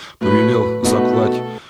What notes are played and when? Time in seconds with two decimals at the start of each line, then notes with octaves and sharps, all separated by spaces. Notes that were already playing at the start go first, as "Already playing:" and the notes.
0.21 A2 F#3 A3 B4
0.82 B2 A3 D#4 F#4 B4
1.13 A4